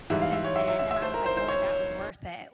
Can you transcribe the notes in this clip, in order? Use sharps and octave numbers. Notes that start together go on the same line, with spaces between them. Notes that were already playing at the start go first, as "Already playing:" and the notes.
G#2 E3 G3 E5
F5
E5
C#5
E5
E5
E5
E5
C5
A#4
C5
C5
C#5